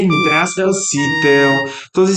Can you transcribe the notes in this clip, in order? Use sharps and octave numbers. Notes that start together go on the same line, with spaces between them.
D6
A#5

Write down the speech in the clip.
и ни трябва спасител. Този